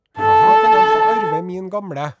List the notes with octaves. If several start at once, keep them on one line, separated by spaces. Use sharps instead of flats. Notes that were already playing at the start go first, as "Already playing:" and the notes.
A4 A5